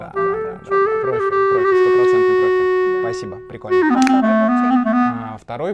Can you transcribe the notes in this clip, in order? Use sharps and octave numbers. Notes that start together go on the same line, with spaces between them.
G4
A4
G4
A4
G4
A4
G4
G4
F#4
G4
F#4
F#4
D#4
B3
C4
C4
A3
B3
C4
B3
A3
B3